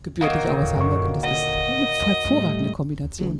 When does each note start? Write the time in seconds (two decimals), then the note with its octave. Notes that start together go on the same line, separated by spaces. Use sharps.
0.21 A#2 D3 D#3 F#3 A#3
0.77 F#2 C#6
1.23 D#5 F#5
2.26 A2 G3 A3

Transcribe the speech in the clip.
gebürtig ja. auch aus Hamburg und das ist eine hervorragende Kombination mhm.